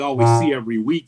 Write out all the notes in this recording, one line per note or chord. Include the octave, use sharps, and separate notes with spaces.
A#2